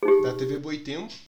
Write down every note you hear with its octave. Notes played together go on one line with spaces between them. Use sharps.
D#4 G4 G#4